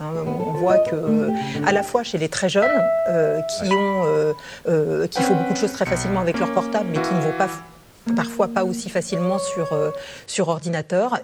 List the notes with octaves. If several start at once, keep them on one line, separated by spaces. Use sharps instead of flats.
G#4
B3
A4
F3
D#5
B4
A3
G4
C#3
D3
G4
E5
B5
C4 C#4 B4 F#5 G5
B1 C#7
A#3 C#4
E3 F#4 E5 F5
A#3
C#5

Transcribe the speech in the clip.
Hein. On voit que, à la fois chez les très jeunes, euh, qui, ont, euh, euh, qui font beaucoup de choses très facilement avec leur portable, mais qui ne vont pas parfois pas aussi facilement sur, euh, sur ordinateur.